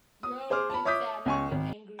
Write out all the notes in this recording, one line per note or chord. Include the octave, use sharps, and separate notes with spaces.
D#6
G#4 C5 D6 F6
A5 B5
C#5 E5 D6 D#6 G6 B6
C#2 G#5 C#6
G#1